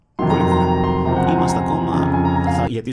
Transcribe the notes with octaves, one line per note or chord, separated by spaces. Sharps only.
F2 C3 D#3 F#3 C6
A#5
C6
A#5
A#5
C6
C#2 C3 F3 C4 A#5
F#5
G#5
C6
A#5
A#5
F2 C#3 F3 G#5
G#5
G#5
A#5
A#5
F5